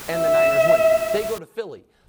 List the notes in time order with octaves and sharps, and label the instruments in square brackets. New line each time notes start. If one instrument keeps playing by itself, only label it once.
[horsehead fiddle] E5